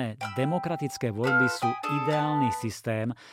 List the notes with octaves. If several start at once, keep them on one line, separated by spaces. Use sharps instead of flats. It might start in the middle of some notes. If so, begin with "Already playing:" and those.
G5 B5 E6
F4 A4 B4
G5 G#5 B5 D#6
D4 G#4 A4
B3 B4 A5